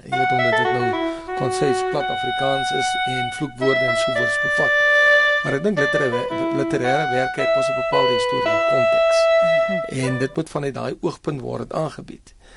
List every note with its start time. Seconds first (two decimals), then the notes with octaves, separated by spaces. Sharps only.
0.12 F#5
0.39 E5
0.52 A4
0.65 F#4
0.79 F#4
0.93 E4
1.27 F#4
2.00 F#5
3.61 E5
3.88 E5
4.15 D5
5.77 D5
5.94 D5
6.12 B4
6.30 E4
6.84 F#5
7.39 E5
7.92 B4
8.46 E5
10.03 B4
10.07 D5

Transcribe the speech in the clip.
Jy weet omdat dit nou konsens plat Afrikaans is en vloekwoorde en sovoorts bevat. Maar ek dink literêre literêre werke het mos 'n bepaalde historiese konteks. Mm -hmm. En dit moet vanuit daai oogpunt word dit aangebied.